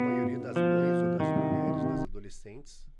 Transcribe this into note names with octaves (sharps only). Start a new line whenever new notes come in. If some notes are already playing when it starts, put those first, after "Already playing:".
Already playing: B2 B3
F4
B2
B3
F3 B3
B2
F4
B2
C2 D#3
C2
C2
C2
C3